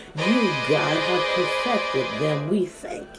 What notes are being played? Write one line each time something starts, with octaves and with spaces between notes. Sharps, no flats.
G#4 B4 C5 D5 D#5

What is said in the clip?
you, God, have perfected them. We thank